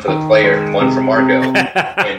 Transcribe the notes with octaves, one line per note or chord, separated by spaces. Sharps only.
D#3
G#3
C3
C3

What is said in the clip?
for the player and one for Marco. and